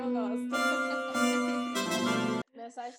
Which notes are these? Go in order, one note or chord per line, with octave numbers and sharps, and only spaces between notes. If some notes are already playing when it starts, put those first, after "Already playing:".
Already playing: B3
C4 D5 F5
B3 D5 F5
G3 C5 E5
F3
C5 E5
B2
A3 D5 F5
A3